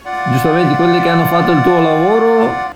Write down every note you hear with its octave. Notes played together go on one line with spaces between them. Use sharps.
F4 D5 F#5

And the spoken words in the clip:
Giustamente quelli che hanno fatto il tuo lavoro